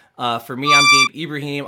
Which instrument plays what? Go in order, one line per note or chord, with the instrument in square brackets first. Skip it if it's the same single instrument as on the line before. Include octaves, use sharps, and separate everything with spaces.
[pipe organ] D6